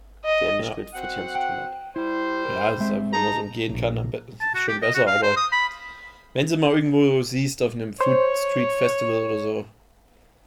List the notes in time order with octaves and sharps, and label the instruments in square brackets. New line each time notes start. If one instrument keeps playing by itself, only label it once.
[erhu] D#5
[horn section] C4 F#4 F#5
[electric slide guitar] G5
[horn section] G3 C5 [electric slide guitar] E4
[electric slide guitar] A#4
G#3 C4 E5
[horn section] D#4 A#5 [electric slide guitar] G#4 A5
[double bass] A#1
[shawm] A5
F#4
G4
D#5
F#4
F5
C5
D#6
B5
[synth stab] C5 [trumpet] C#5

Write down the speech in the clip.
der nicht Ja. mit Frittieren zu tun hat. Ja, ist, wenn man es umgehen kann, dann ist schon besser, aber wenn du mal irgendwo siehst auf einem Food Street Festival oder so,